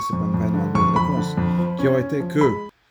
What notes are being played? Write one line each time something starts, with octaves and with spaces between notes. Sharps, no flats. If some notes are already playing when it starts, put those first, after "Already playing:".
Already playing: C#6
F2
F2
D3
F2 C#6
F2 B5
D3
F2
F3
C#4
C#4
F3
G#3 B5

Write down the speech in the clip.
c'est même pas une début de réponse, qui aurait été que